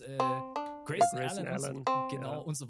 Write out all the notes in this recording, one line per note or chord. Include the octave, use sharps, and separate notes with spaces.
C4
D4
F5
C4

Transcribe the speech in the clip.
äh, Grayson, ja, Grayson Allen, Allen. Und genau ja. und so